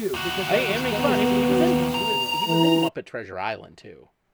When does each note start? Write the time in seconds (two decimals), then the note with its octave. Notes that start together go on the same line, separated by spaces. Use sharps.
0.14 D#2 F#4
0.97 B3
1.94 A#5
2.47 E3